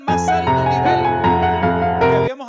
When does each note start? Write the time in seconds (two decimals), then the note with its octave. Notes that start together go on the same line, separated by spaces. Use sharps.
0.08 F2 G#5
0.28 F#5
0.47 C3 A#5
0.66 G#5
0.85 F3 F#5
1.04 G#5
1.24 F2 A#5
1.43 F#5
1.63 F2 F5
1.82 F5
2.01 C3 A#4